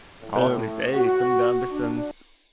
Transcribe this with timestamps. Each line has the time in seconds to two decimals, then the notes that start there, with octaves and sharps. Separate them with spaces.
0.23 A2
0.93 F#4
1.71 D4